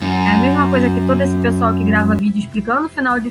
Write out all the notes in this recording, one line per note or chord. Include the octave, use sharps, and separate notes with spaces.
F#2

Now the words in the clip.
É a mesma coisa que todo esse pessoal que grava vídeo explicando o final de